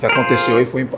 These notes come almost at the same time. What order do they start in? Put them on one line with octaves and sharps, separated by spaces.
A#4 G#4 C5 F4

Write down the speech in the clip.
que aconteceu aí foi